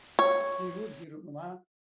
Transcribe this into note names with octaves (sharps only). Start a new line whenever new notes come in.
C#5